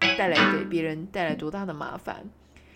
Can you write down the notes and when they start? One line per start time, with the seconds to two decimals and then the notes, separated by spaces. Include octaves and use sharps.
0.02 E4 C#5 F#5 G#5
0.35 G3 A3 B3 D#4 C#5 F#5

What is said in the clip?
带来给别人带来多大的麻烦？